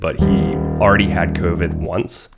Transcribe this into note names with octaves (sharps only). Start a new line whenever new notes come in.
D#2 G3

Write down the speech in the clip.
but he already had COVID once